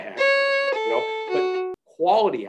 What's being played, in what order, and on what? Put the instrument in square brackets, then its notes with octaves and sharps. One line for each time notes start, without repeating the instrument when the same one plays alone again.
[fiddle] C#5
A4
F#4